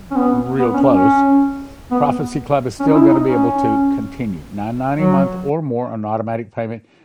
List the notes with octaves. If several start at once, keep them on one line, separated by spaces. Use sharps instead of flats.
C#4
B3
B3
C#4
C#4
B3
C#4
D#4
E4
D#4
C#4
F#3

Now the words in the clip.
real close, Prophecy Club is still going to be able to continue. Nine ninety a month or more on automatic payment.